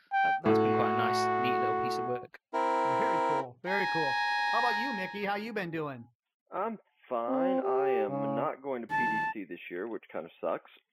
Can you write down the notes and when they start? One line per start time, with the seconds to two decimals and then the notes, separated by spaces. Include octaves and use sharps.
0.12 G5
0.46 A2 F#4
2.54 C4 E4 A#4
3.67 G#5 A#5
7.28 C4
7.63 G4
8.09 C#3
8.91 A5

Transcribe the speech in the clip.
that, has been quite a nice, neat little piece of work. Very cool. Very cool. How about you, Mickey? How you been doing? I'm fine. I am not going to PDC this year, which kind of sucks.